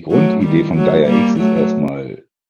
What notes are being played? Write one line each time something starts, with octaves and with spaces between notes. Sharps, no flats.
F#3 A3
D#3 G3
F#3 A3
G3 A#3
F#3 A3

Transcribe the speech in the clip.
Grundidee von Gaia X ist erstmal